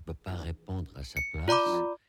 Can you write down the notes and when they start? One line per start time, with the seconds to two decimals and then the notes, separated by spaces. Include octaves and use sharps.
1.17 C#7
1.48 F4 D5 A#5 B5 D6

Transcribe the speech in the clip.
ne peux pas répondre à sa place,